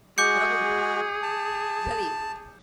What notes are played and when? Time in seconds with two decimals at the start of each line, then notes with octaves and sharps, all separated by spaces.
0.18 G#3 F#4 G#4 D6 G6 C#7
1.23 A5